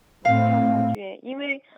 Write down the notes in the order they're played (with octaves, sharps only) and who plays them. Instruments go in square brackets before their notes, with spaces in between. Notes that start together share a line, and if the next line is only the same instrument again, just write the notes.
[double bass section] A2 C4 [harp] F5